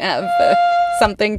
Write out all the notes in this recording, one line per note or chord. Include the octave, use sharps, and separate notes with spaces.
F5